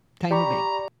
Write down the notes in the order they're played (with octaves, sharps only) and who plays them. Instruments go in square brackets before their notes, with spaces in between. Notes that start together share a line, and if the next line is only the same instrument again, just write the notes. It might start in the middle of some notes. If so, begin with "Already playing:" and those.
[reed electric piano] G4 B5 C#6 [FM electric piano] D5 [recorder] A#5